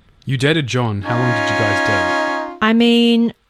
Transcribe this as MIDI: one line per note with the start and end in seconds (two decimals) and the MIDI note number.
1.04 2.57 61
1.04 2.57 63
1.04 2.57 65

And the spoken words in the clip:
You dated John. How long did you guys date? I mean,